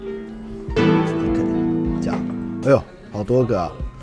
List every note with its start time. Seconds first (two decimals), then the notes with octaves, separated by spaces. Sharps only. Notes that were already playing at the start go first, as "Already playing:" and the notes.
Already playing: A3 E4 G4
0.76 A2 E3 G3 B3 E4 A4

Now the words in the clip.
OK，这样，哎呦，好多个啊，